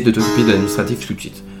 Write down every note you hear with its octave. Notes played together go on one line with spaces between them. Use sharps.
G#3 D#4 G#4 D#5 E5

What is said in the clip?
de t'occuper de l'administratif tout de suite.